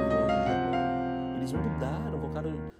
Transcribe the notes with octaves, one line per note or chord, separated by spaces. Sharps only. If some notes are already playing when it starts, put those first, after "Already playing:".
Already playing: C#2 C3 F#3 C#4 C#5 D#5
D#5
F5
C3 F3 C4 F#5
F5
D#2 D#3 A#3